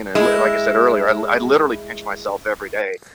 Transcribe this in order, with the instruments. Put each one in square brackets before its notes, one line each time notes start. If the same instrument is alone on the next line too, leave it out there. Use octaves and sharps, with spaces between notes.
[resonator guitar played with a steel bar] G#3 [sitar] E4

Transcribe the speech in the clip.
And I, like I said earlier, I, I literally pinch myself every day